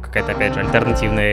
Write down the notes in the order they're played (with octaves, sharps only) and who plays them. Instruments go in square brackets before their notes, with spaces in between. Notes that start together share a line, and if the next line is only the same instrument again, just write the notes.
[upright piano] D3 [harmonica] A#3
[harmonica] A#3
[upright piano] C3
[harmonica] C4
[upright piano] D3
[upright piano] D#2 D#3 [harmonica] A#3
[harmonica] A3
[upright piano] D3 [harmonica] F3 A3 C4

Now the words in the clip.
какая-то, опять же, альтернативная